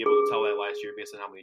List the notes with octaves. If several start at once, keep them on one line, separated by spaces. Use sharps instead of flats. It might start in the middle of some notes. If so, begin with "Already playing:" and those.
G#4